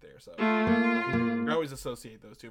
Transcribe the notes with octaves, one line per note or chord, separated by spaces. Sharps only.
A3 F4
A#3 F4
A#3